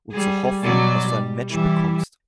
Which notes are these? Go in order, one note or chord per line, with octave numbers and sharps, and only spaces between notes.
G3 G#4
B2 F#3 D5
G3
E3 G3 E4